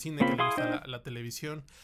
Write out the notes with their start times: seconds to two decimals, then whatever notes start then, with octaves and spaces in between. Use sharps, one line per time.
0.20 C#3 A#3 C4 F4 B5
0.38 E4 G#4 F5 C6 D#6
0.57 D4 D#4 C5 D#5 G5